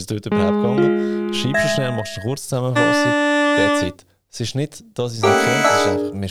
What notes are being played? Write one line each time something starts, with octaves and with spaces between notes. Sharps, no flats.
G#3
F4
E5 G#6 A#6
D4
A3 A#3 C#4 D#4 E4 G4 F#5
D4 G#4 A#4 E5